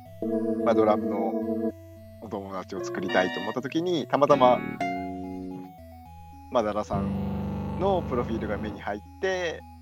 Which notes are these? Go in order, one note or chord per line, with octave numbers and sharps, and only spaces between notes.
A3 A#3 E4
F4 C#5
B3 D5 A#5
D#1 F#3 C#4 F#4
F#2 F5
D2 G2 G3